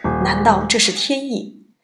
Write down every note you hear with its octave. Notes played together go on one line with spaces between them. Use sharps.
D#1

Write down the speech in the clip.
难道这是天意？”